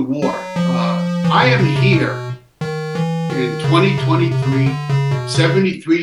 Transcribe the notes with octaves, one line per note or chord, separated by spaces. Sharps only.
F#3
F3
E3
C3
C#3
C3
B2
D#3
E3
D#3
C#3
C3
C3
C#3
C3
D3
C#3
B2
C#3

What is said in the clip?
war. Uh, I am here in 2023, 73